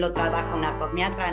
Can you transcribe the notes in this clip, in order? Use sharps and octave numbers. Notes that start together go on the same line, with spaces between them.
A2 E3 G3 E4 G4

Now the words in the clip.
lo trabaja una cosmiatra,